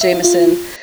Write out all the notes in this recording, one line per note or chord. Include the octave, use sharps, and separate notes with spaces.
E5
F4
F4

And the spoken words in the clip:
Jameson,